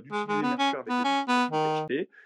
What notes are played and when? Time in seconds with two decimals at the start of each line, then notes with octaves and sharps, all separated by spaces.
0.12 G#3
0.27 G#3
0.42 B3
0.58 C#4
0.89 B3
1.04 C#4
1.28 B3
1.51 D#3